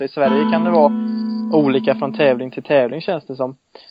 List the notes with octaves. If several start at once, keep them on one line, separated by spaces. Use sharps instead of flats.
A3 B3 F#4 A4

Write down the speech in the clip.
Och i Sverige kan det vara olika från tävling till tävling känns det som.